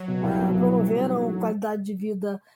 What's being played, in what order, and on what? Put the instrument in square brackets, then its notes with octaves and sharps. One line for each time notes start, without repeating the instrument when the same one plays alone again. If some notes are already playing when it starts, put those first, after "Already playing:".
Already playing: [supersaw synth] F#3
[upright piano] B2
C2
C2
C2
B2
G3
B1
A2
E3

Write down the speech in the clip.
Uh, promoveram qualidade de vida